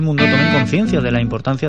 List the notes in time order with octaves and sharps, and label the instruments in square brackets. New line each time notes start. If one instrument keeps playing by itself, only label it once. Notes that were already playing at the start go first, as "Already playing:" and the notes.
[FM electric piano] A2 F#3 A#3 D4 [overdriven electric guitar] A3
[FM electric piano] A#1 A#2 F#3 B3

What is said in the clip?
mundo tomen conciencia de la importancia